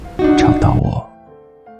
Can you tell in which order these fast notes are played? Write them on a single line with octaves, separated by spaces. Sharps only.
F#4 D#4 D4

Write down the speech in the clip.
找到我。